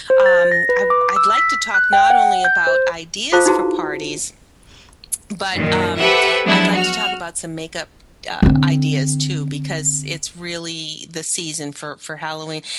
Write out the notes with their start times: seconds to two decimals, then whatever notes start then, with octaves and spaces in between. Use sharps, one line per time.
0.10 C5
0.26 A6
0.51 A#6
0.69 B4
0.90 D6
1.16 E6
1.37 B6
1.74 F#6
1.93 G5
2.10 F#5
2.45 G6
2.67 C5
3.32 F4 G#4 A4 C5 F5 A5
3.46 D#4 E4 F#4 G#4 B4 A5
5.55 F#2 A#2 D#3
5.99 G4 A4 B4 C5 E5 F#5
6.45 F3 F#3 G#3 B3 D4 E4
6.73 F#4 F6
8.42 D3 C4